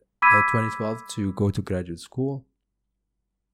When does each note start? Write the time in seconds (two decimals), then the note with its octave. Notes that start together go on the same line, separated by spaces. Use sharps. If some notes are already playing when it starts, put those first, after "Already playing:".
0.22 B5 D6 E6 G#6 B6 D#7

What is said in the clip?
Uh, 2012 to go to graduate school.